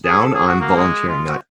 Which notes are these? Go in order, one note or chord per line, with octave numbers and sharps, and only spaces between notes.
G#4
A4
G#4
F#4
A#3
G#3
F4
F#4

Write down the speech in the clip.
down. I'm volunteering that